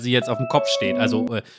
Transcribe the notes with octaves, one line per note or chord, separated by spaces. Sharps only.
E5
C#5
B3